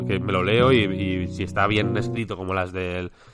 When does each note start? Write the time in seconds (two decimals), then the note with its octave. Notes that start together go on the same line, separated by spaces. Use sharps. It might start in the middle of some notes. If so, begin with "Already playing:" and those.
Already playing: B2 F#3
0.59 F#2 D#3 F#3
1.82 B2 A#3 F4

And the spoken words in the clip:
Que me lo leo y, y si está bien escrito, como las de